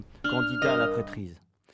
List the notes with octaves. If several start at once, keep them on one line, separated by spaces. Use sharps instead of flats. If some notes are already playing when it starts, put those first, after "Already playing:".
D4 F6
G2 A#4 D#5